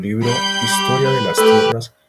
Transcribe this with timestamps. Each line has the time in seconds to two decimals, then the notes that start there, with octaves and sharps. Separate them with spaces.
0.21 G3 B5 G6
0.72 G4
1.04 B4
1.38 A3 G4 A4 B4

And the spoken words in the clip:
libro Historia de las Tierras